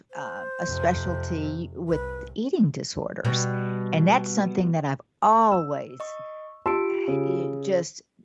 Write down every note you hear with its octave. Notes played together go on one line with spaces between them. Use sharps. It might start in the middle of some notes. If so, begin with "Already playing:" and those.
C5
F2 C3
C2 B4
B2 G3
E6
D#5 C#6
F4 G4 A5 C6 E6 D7
C#3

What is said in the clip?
uh, a specialty with eating disorders, and that's something that I've always eh, just